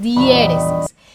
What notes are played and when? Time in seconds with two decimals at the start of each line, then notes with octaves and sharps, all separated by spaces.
0.16 A#1 E2 G2 D#3 G5 B5